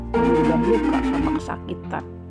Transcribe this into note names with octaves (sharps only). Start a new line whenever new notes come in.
A#3 A#4
C4
D#4
A#3
F4
D#4
C#4
C4
C4
C#4
D#4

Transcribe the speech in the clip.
menggenggam luka sama kesakitan